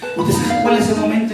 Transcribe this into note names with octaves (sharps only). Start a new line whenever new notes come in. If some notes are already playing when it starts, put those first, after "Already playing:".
B4 A5
B5
D#4 A#5
F5
G#4 G#5
D#4